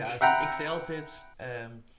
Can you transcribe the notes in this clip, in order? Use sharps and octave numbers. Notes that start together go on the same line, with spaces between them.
E5 F#5 G5 A#5 B5